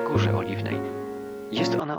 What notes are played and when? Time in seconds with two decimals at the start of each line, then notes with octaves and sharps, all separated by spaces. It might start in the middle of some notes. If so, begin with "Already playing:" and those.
Already playing: A#3 F4 A#4 C#5
0.15 G#2
0.71 G#3 C#4 F#4
1.56 A#2 F#3 C#4 F4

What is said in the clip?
Górze Oliwnej. Jest ona